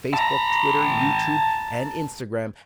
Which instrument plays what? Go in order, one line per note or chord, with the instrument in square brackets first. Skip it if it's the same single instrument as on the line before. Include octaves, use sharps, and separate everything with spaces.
[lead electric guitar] A5 A#5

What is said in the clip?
Facebook, Twitter, YouTube, and Instagram